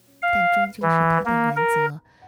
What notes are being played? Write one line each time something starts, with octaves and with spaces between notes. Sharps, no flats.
F5
E3
A#3
A#4